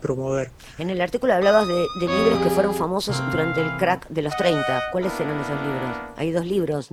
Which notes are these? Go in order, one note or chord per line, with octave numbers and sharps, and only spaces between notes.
D#6
F2 G3 C#5 D#6
G#4
C3 A3 A#3 C4 F5
E3
D#5 F#5
A#3 B3 D4 E4 A#4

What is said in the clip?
promover. En el artículo hablabas de, de, libros que fueron famosos durante el crack de los 30. ¿Cuáles eran esos libros? Hay dos libros,